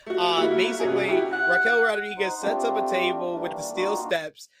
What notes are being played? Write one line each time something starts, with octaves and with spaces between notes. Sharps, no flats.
A3 F#4
G3 A3 A#3 E4 F#4
C3 C#4 F#4 G#4
E4 F#4 G4
F#5
D#4 C5
A3 C4 D4 F4 G4
E3 G3 A3 A#3 D4
G3 A#3 D4 D#4 F4 F#4